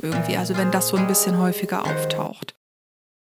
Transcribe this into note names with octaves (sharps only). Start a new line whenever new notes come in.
A#2 E3
F4 G#4 C5
G3 G#3 G#4
D#3 F3 C5 F#5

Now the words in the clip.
irgendwie. Also wenn das so ein bisschen häufiger auftaucht.